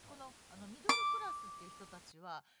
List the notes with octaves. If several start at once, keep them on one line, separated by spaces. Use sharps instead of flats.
D6